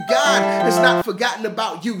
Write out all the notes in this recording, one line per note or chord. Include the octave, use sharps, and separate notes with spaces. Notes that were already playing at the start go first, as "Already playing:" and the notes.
Already playing: G5
E5
G3 E4
A4
F3 G5
E5